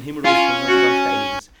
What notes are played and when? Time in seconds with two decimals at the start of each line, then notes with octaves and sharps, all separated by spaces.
0.25 C#4 F4
0.68 F#4